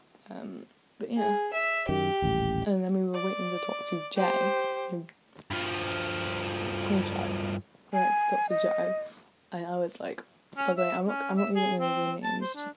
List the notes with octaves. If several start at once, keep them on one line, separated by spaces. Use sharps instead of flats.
G#4
E5
F#2 D#3 G4
D#1 A1
D5
G4 C5
G2 F3
G#5
D#5
C#4
E5
C#4
E5
G#4
C4
A5
C5
D4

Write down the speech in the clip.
Um but yeah. And then we were waiting to talk to Jay. It's called Joe. We went to talk to Joe and I was like, by the way, I'm not I'm not using any of their names just